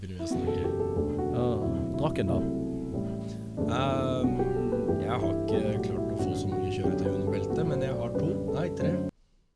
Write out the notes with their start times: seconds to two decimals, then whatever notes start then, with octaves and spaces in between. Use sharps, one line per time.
0.19 E4
0.30 F#1 E2 B2 F#4
0.47 A4
0.64 G4
0.80 A4
0.96 E1 D2 D3 A4
1.18 F#4
1.40 F#4
1.61 E1 D2 C3 F#3 E4
1.94 E4
2.27 C2 C3 F#3 A3 E4
2.92 A1 A2 G3
3.57 F#1 E2 B2 A3 D4
3.91 E4
4.23 B1 B2 G3 F#4
4.39 G4
4.56 A4
4.72 B4
4.88 G1 G2 E3 A3 G4
5.21 E4
5.49 A4
5.53 B1 A2 G3 G4
5.75 F#4
5.97 E4
6.19 A1 G2 D3 F#4
6.52 F#4
6.84 G1 F#2 D3 F#3 G4
7.05 B4
7.27 A4
7.50 B1 A2 F#3 A3 F#4
7.71 C5
7.93 D5
8.14 F#2 D3 G3 B4
8.48 A4
8.80 F#2 D3 F#3 A3 C5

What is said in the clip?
Begynner vi å snakke. Åh, Drakken, da? Um, jeg har ikke klart å få så mange kjøretøy under beltet, men jeg har to. Nei, tre.